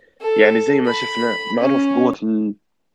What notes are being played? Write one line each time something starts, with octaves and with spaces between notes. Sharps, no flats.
A4
B5
C#4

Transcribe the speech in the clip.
يعني زي ما شفنا معروف قوة ال-